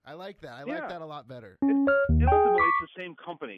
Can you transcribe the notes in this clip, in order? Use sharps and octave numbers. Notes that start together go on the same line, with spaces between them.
C#4
C#5 F6
D#2
G#4 G5
C#6 D6 B6